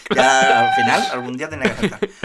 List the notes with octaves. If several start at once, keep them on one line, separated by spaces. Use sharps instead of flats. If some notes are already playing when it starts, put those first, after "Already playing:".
G5